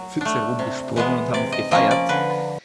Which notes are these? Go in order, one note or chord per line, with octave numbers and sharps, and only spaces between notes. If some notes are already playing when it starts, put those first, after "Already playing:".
Already playing: F#3
A3 D4
C3
E3 G#3 B3
C3 D5
D#5
F3 A#3 C#4 D#5
D5
D3 B4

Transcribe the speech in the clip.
Pfütze rumgesprungen und haben es gefeiert. Genau.